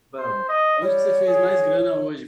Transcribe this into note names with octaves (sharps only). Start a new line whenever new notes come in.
C5
D#5
G3 C#5
G#4